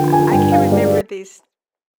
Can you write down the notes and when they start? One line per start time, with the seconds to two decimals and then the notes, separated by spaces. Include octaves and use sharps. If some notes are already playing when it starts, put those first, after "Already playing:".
Already playing: D3 F3 G5
0.13 G#5
0.31 G2 G5
0.52 F5
0.72 G#3 D5